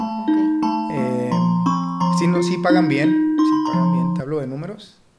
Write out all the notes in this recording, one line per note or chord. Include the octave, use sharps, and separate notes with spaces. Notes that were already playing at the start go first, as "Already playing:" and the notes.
Already playing: A3 A5 B5
D#4
A3 A5 B5
A3
F3 A#5 C6
C4 B5 C#6
F3 A#5 C6
F4
D#4
D#4
D#4 C6
B5
A#5 C6
F3